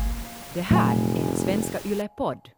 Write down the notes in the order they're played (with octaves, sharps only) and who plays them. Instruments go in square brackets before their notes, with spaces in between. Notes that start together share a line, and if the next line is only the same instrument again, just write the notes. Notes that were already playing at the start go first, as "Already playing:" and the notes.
[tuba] F1 [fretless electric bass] A#2 F#3 A3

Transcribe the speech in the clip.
Det här är en Svenska Yle-podd.